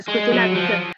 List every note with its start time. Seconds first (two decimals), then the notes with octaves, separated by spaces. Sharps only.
0.08 G#3
0.32 F#3
0.55 F3